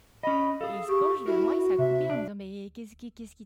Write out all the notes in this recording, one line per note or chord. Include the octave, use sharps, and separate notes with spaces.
C#4 D#5 B5
G#4 A4 F5
G4 C#6
E4 F#4 A#4
C3 E5
D4